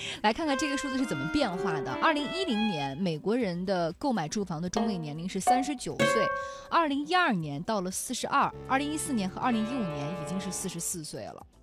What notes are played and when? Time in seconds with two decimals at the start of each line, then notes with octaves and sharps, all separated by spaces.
0.47 C5
1.01 D#4 F5
1.50 F#3 G4
1.87 D4 E4
2.22 E5
2.53 G#5
4.77 A#3
5.47 F#5
6.00 C5 C#5
8.53 C#2 A4
9.50 G#3 A4 D5